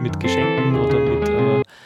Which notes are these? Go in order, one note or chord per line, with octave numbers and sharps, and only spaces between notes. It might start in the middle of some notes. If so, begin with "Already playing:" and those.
Already playing: D#3
F#2
C4 A4
E3
C3
D#2 G#4
C#3
D#2
G#3 G#4
C3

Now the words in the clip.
mit Geschenken oder mit äh,